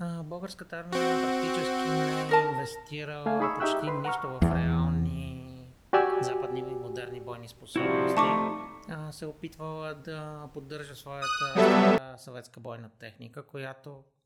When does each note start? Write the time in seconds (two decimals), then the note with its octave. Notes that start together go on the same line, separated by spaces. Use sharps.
0.93 C4 F#4
2.29 D#4 A#4 A5
3.26 A3 F5 G#5
3.40 D#4 G#4 B5 C#6 E6
3.60 D#4 G4 E5 G5 E6 F#6
3.87 B4 C6
4.05 F#5 A#5 C#6 F6
4.42 E2
5.93 F#4 G4 D5 G#5 E6
7.76 C3 F3 G3 E4 F#4
8.17 A3 D#4 A5 C#6 D6
11.21 D#6 F#6
11.55 F#3 G3 B3 A4 E5